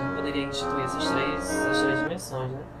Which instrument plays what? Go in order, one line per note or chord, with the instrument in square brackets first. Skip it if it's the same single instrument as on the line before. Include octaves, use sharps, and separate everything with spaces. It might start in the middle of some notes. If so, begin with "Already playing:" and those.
Already playing: [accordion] F#2 C#4
C#3
C#3
F3 C4
F#2
D#4
F3 C#4
F#2
C#3 D#4
D#2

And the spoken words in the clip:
A gente poderia instituir esses três, essas três dimensões, né?